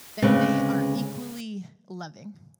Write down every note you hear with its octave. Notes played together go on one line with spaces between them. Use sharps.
D2 C#3 G#3 C4 B4